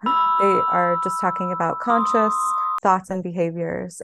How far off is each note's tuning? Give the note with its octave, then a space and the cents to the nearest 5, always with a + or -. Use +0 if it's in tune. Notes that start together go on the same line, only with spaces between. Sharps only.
B5 +0 E6 +0
C6 +0 D#6 +0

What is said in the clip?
Mm-hmm. They are just talking about conscious thoughts and behaviors.